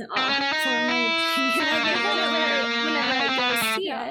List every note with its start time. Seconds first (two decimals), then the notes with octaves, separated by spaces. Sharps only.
0.17 C4
0.29 C#4
0.41 C#4
0.53 D#4
0.88 E4
1.60 D#4
1.72 A#3
1.84 A3
1.95 A#3
3.02 B3
3.12 C4
3.21 C#4
3.29 C4
3.39 B3
3.50 A#3
3.62 A3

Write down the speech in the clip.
Uh, for my opinion of it, whenever I, whenever I go see Yeah.